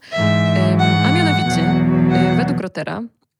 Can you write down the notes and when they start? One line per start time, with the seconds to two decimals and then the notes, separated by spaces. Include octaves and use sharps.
0.12 G#2 E3 E5
0.79 F#5
1.43 E2 B2 F#3
2.10 F#5